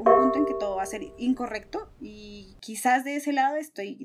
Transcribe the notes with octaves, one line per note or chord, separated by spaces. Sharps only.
G4 A#4 E5 C#6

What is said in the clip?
un punto en que todo va a ser incorrecto y quizás de ese lado estoy